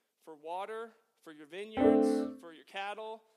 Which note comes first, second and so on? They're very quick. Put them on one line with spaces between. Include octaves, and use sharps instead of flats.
C4 D4 A3